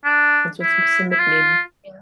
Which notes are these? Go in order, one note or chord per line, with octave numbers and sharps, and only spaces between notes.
D4
E4
E4
F4